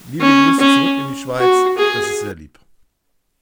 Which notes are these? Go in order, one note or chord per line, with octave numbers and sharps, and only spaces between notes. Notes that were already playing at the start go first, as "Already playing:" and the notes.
C#4
C#4
F#4
G#4